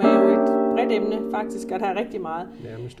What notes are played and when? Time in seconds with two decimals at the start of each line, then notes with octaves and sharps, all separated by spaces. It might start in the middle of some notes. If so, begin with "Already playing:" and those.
0.02 A#3 C#4 D4 G4 E5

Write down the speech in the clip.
er jo et bredt emne faktisk, og der er rigtig meget Nærmest